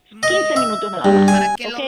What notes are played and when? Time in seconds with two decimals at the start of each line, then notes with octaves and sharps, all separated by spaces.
0.23 D#5
0.56 E5
1.05 G2
1.28 G#5